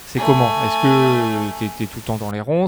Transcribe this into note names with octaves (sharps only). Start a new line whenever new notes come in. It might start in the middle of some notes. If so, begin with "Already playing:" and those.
A3 G#5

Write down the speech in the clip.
C'est comment? Est-ce que tu es, tout le temps dans les ronds?